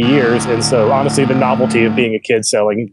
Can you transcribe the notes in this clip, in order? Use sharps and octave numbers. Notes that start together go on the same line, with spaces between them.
D2 A2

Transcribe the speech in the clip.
years. And so honestly, the novelty of being a kid selling